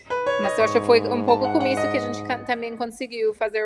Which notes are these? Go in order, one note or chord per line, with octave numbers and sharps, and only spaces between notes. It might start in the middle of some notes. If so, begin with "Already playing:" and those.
B4
C#5
D#5
G#2 C#6
A5
F#5
F#5
D#5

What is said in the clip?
Mas eu acho que foi um pouco com isso que a gente também conseguiu fazer